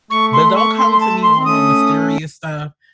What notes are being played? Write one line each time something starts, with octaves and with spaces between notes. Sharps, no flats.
A3 C#6
C6
C#6
C6
C6
A5
C6
C4
A3 C#4 D#6